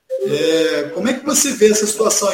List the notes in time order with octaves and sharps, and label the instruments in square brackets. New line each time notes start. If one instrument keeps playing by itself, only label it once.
[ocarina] C5
G4
A4
B4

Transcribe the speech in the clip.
é, como é que você vê essa situação?